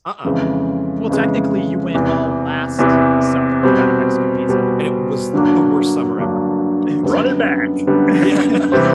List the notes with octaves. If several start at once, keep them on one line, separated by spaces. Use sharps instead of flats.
F2 C#3 E3 G#3
F2 C#3 E3 G#3
E2 C3 E3
E2 C3 E3
B2 G3 C4
B2 G3 C4
G2 D3 F#3 A#3 D4
G2 D3 F#3 A#3 D4
F#2 D3 G3 B3
F#2 D3 G3 B3
C3 E3 G3 C4